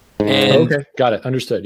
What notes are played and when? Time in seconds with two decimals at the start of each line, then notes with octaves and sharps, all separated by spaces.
0.20 G#2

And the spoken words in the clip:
And okay, got it, understood.